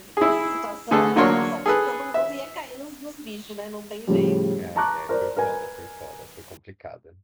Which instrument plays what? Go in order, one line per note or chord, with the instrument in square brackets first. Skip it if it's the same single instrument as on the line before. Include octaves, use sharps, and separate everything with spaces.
[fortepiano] E4 G#4
D3 A3 G#4 A4 B4
D3 F#3 A#3 D4 C#5 C6
G#4 A4 B4
E5
[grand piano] A2 C#3 F3 G3
A5 A#5 C#6 D6 F#6
A#4 C5 D5
A#4 B4 G#5